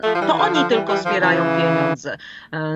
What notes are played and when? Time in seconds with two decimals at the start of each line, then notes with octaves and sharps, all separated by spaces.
0.03 F3 A3
0.15 F3
0.20 E3 G3
0.33 E3
0.37 D3 F3
0.54 D3 F3
0.71 E3 G3
0.88 E3 G3
1.05 D3 F3
1.22 C#3 E3